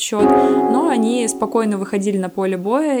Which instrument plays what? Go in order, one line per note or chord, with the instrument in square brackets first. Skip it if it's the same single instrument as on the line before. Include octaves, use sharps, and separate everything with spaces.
[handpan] C4 C#4 E4 F#4 G#4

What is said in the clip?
счет, но они спокойно выходили на поле боя